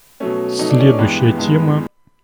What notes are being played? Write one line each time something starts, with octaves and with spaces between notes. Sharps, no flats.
B2 F#3 A3 C#4
B2 F#3 A3 D#4
D4
C#4
D4
G2 E3 G#3 B3 G4
G2 E3 G#3 B3